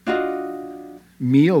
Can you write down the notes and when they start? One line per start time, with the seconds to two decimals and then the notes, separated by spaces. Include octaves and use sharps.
0.07 D4 F4 F#4 D#5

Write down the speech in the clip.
meal